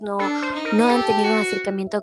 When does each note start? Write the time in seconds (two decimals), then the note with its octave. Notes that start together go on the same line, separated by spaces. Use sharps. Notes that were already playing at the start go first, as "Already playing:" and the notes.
0.19 D4 A4
0.42 C5
0.54 D#4
0.65 A#4
0.89 G4 A4
1.24 F#4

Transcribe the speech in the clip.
no, no han tenido un acercamiento